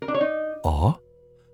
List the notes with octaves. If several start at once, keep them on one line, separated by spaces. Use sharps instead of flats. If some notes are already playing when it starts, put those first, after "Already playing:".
A#4
D4
C#5
D#4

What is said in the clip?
哦，